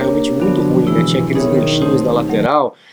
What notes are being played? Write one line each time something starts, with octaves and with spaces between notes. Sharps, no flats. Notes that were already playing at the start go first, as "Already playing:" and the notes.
Already playing: A#3 D4 G4 A#4 C#5
D3 F3 F#3 B3 D4 F#4
B2 E3 G#3 B3 E4 G#4
D#3 B3 D#4 G#4 C#5 E5
A3 C4 D#4 G4 C5
D#3 F#3 A3